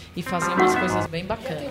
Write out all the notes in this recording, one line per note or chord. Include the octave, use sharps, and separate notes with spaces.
C4
F3 G3
A3 D#4 F#4 F#5
B3 E5
G#2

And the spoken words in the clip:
e fazer umas coisas bem bacanas.